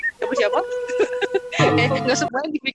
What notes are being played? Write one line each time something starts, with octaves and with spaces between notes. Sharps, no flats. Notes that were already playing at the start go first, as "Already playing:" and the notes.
B4
G#2 D3 B3
F5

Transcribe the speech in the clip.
siapa siapa. eh, enggak semua di